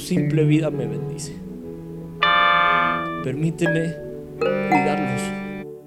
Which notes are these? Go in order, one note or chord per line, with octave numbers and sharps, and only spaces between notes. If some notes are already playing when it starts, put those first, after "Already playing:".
D3
F3 D5
D5
G3 A#4 C5
F#5 A#5